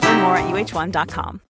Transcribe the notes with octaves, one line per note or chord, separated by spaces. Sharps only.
C3 F#3 C4 D#4 E4 G4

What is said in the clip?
Learn more at uh1.com.